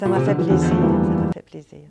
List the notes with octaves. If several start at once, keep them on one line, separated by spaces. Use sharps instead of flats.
A#2
C3
D3
E3
E2 D3 F3
F3 A3
E3 G3 A#3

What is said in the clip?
Ça m'a fait plaisir, ça m'a fait plaisir.